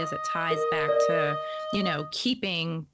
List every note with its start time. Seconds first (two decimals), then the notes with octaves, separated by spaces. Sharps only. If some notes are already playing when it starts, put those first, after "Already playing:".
Already playing: D#5
0.51 A#4
0.88 A#4 D5
1.27 D#5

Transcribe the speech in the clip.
as it ties back to you know keeping